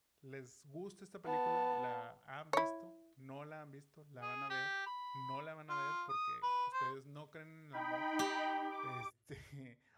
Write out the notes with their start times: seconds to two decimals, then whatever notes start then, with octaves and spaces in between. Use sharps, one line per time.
1.25 B3 A5
2.53 E4 C#5
4.21 G#4
4.50 G4
4.86 B5
5.70 F4
6.09 D#6
6.43 B4
6.74 C5
7.73 D#4 G5 B5
8.19 G4
8.70 D6